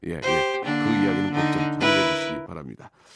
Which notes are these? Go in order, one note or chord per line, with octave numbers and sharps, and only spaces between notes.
G4 C5
D3 A#3 D4
D3 D#4
E4 A#4 B4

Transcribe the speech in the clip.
예, 예. 그 이야기는 꼭 좀 참고해 주시기 바랍니다.